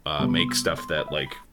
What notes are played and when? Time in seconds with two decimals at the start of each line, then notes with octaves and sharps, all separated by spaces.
0.19 C3 G3 B3 A5
0.29 B5
0.39 C6
0.49 E6
0.58 D6
0.78 C6
0.98 B5
1.08 E5
1.18 G5
1.27 B5